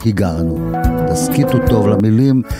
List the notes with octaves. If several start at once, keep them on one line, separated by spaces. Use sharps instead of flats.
B3
E4
E3
F#5
B3
D#3
C4
C5
B3
B3
F#3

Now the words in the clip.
הגענו. תסכיתו טוב למילים,